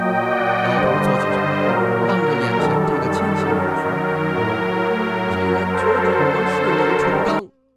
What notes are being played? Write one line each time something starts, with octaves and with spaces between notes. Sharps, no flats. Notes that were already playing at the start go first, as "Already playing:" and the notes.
Already playing: A#2 F#3 D#5 G5
D5 F#5
G2 D3 G3 C5 D#5
A#2 F#3 A#4
F#2 D#3 G3 A4
F#2 D#3 F#3 A#4
A2 F#3 A#4
F#2 F#3
A4 C5
F#2 D3 F#3
A#4
F#2 D#3 G3